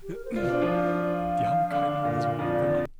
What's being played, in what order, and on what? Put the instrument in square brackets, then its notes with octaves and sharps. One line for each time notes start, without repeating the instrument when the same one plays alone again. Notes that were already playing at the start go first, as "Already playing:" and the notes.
[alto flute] G4
A#4
C5
[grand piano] F4 [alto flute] D5
[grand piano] D4 [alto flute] C5
[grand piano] F3 F4
[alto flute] D5
D5
F5
[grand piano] D3 D4
A#2 A#3
[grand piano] F2 F3 [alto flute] D5